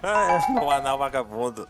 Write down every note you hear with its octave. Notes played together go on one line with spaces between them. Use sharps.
B5
G#5
G5
F5
F5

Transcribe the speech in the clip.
Ah, é. O anal vagabundo.